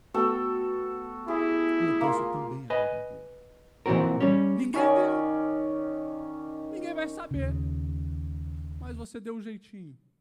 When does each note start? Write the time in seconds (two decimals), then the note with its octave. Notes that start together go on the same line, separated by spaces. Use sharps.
0.14 A3 B3 F#4 A4 G5
1.28 E4 G4 G#4
2.01 A#3 F4
2.70 B4 D#5 G#5 B5
3.86 A#2 E3 F3 C4 F#4 A#4
4.21 G3 C#4
4.74 D#3 C#4 D5 C#6
7.31 D#2 C#3